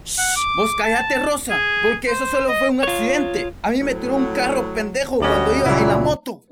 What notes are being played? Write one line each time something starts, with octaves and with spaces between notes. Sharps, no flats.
F#5
D6
A5
G#4
C5
D#5
F4 C#5
A2 F#3
D2 G3 C#4 F#4 D#5
C#2 A#2 F#3 G3 E4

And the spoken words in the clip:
Shh, vos cállate, Rosa, porque eso solo fue un accidente. A mí me tiró un carro pendejo cuando iba en la moto.